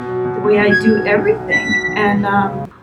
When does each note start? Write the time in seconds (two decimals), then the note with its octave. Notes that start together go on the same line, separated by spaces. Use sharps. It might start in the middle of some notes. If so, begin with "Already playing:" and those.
Already playing: B2
0.08 F#3
0.25 B2
0.44 B2
0.61 B2
0.70 G#6
0.79 B2
0.97 B1
1.15 B1
1.33 F#3
1.51 F#3 B6
1.69 F#3
1.88 B1
2.05 B3
2.23 G#3
2.42 C#3